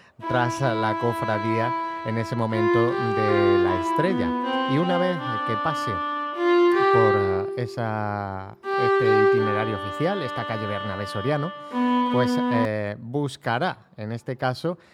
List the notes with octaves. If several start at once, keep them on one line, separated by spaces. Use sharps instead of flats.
E4
E4
F4
G4
F4
E4
B3
C4
C4
D4
F4
G4
G4
G4
D4
B3
B3